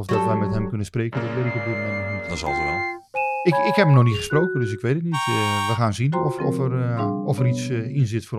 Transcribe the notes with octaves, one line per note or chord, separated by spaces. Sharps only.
F#3 G3 A4
F#2 C#3 A#3 D5
C7
F4 G5 C7
C5 G#5 D#7 E7
C#5 G#5 B5 G#6
C#6
G#4 F7
F#4 F#6
G5 A#5 C#6
F4 F#4 C5 G5 A#5 C6
C#3 F3 C4 A#4
G3 D4 G#4 F5 C6
B2 B3 C#5